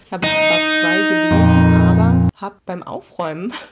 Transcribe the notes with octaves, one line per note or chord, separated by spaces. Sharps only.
D#4
F2 A#2